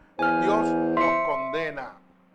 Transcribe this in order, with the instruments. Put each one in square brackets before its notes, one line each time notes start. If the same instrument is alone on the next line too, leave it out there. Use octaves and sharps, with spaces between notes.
[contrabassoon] E2 [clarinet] C5 [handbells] G#5 F6
[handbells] E5 C#7 [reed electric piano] C6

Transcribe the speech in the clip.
Dios nos condena.